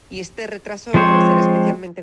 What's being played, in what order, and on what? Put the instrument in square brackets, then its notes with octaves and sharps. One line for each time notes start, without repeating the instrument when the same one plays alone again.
[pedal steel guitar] F3 G#3 C4 C5 C#5